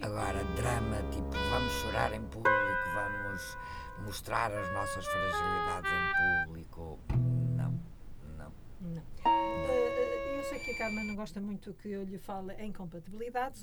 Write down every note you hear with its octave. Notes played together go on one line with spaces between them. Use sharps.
C#2 G4
B4
B4 C5
C#5
D5
G#4
G4
G5
B2 E3
E4 C#5 A#5
D7